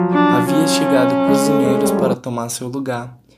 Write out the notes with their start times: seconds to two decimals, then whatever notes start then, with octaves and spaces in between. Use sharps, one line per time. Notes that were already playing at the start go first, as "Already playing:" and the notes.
Already playing: F3 F#3
0.13 D4
0.51 C#4
1.28 G#3
1.46 A3
1.65 G#3
1.84 G3
1.97 F3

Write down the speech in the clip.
Havia chegado cozinheiros para tomar seu lugar,